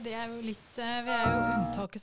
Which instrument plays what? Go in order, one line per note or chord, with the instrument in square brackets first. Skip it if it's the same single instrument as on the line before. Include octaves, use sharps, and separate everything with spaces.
[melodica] A#4 [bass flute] F5
[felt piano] B1 A#3 E6